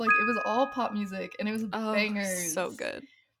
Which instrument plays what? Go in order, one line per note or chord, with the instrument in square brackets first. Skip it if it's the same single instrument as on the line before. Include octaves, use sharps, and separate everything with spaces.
[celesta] D#6 G#6 D#7